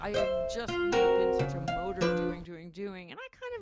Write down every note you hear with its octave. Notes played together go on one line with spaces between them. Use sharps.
C5 D#5 E5
F4
C4 F#4 A#4
C#3
F5
F3 D4 B4